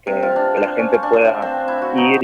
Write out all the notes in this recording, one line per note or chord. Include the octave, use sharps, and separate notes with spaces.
C3
F4
D4
C5
C#4
D4
C5
C4
E4
F#4
D#4